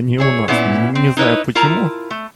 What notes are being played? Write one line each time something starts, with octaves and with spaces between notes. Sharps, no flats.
E4 G#4 C#5
A#2 B3 C#4 E4
C4
D#4 E4 B4 C#5 D#5
E4 F4 A#4 A5 A#5
A3